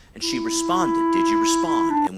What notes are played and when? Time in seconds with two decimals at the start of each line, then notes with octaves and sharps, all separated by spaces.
0.23 E4
1.66 E4
1.90 D4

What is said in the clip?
And she responded. Did you respond? And